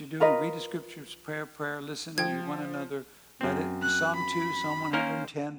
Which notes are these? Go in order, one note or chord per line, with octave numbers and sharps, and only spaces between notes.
F4 A#4 B4 D#5
F3 G5 G#6
F#2 C4
F#6
B5
A#3 C#4 A#4 C5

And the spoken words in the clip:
you're doing, read the scriptures, prayer, prayer, listen to you one another. Let it, Psalm 2, Psalm 110,